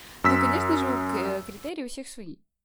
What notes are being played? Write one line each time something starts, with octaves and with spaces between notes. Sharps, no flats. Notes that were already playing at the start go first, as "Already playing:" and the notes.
F#2 E6 B6